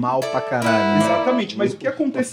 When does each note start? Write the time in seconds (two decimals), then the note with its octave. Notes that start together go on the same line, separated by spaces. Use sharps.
0.22 E4 A4 D5
0.62 E4 A#4 B4 F#5
1.01 A#3 D5